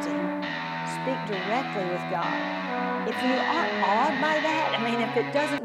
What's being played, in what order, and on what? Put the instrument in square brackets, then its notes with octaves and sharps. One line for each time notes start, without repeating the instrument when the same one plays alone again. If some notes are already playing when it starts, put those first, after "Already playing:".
Already playing: [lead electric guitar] F#2 [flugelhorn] D4
[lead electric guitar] E2
[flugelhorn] E4
[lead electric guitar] E2 [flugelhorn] E4
[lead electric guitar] F#2 [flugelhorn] D4
[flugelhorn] B3
[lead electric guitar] G#2 [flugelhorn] B3
[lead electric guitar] A2
G#2
A2
G#2
A2
[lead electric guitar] G#2 [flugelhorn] G#3
[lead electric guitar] A2
G#2
A2
G#2
[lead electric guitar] F#2 [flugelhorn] A3
[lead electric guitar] E2
F#2
B2
[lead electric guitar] C#3 [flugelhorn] C#4
[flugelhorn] B3
[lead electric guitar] C#3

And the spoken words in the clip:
to Him, speak directly with God if you aren't awed by that, I mean, if it doesn't